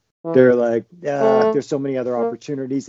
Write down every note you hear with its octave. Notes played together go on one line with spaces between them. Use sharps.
E3
A3
A#3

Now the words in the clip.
they're like, yeah, there's so many other opportunities.